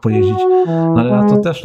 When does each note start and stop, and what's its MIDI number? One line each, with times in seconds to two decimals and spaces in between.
0.12 0.65 66
0.66 0.98 52
1.10 1.38 56